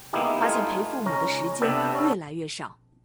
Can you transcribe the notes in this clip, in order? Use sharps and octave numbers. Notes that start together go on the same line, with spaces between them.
G#3 A#3 B3 D#4 E4 G4
A3 D#4 F4 F5 G#5
C#2 C#4 A#5
C3 B3 D4 A4 G5
C#4 A4